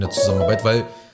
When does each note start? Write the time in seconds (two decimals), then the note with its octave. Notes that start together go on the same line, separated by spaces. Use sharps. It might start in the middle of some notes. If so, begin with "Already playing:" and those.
0.05 A#5
0.17 C#5
0.29 B4
0.41 E5
0.53 A#5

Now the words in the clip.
der Zusammenarbeit, weil